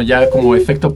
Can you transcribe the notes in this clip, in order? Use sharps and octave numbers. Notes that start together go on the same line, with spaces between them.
C5
C5
F#4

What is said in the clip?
ya como efecto